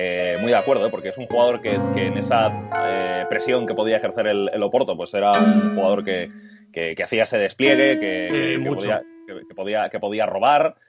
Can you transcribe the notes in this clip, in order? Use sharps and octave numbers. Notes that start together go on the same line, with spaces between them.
D#5
B4
C#5
G#4
G#2 C3 A#3 B3 C#4
G#2 G#4 G#5
F4 A4 F#5
G#3 A3 G#4 D5 D6
D#4
E4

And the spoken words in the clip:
muy de acuerdo, porque es un jugador que, en esa presión que podía ejercer el, el, Oporto, pues era un jugador que, que, hacía ese despliegue, que, podía, que, podía, que podía robar.